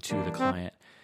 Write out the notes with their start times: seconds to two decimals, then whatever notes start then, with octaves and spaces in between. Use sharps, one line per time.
0.09 E3 G3 A#3 D4
0.39 C4